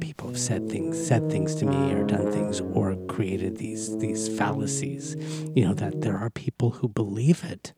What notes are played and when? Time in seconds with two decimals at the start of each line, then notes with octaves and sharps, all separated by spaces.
0.22 B2
0.50 A2
0.78 E3
1.06 D#3
1.62 C#3
1.90 G#2
2.18 G#2
2.47 F#2
3.30 A2
3.59 A2
3.87 A2
4.43 C#3
4.99 D#3
5.55 F#3
5.83 D#3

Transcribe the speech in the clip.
people have said things said things to me or done things or created these these fallacies. You know, that there are people who believe it.